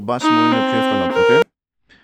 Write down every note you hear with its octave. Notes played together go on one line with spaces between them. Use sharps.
D#4
C4
A#4